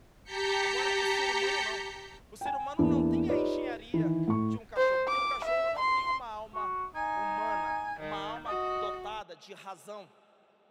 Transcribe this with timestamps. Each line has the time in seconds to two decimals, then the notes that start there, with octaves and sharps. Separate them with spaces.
0.24 G4 A5 A#5 G6 B6 C#7
2.41 G5 G#5
2.79 E2 E3 A#3 D4
3.29 D#4 F4 G4 B4 C#5 D5
3.94 D#3 E3
4.28 A2 C#6
4.77 C5
5.08 D6
5.45 E5
5.80 C6
6.54 F#4
6.95 D#4 G#5
8.00 D#3
8.47 F#4 D#5